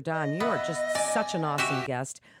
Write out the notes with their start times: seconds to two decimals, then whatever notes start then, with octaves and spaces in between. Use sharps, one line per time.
0.13 D#5
0.40 B3 E5 F#6
0.95 D5 G#5
1.58 F#4 G4 E5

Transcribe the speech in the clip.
Don, you are just such an awesome guest.